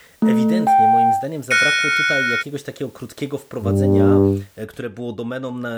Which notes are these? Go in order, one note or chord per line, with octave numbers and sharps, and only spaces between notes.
A3
G5
F6 F#6 A#6 C#7 D#7
G2